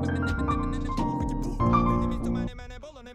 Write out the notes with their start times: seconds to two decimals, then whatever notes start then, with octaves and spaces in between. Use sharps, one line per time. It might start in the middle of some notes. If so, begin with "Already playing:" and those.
Already playing: F1 F2 D3 A#3
0.08 G6
0.22 F6
0.38 F1 F2 D3 A#3 C6
0.48 D6
0.59 C6
0.89 C6
0.98 F1 F2 D3 A#3 A#5
1.59 A#1 A#2 F3 C6
1.73 D6
1.86 C6
2.19 A#1 A#2 F3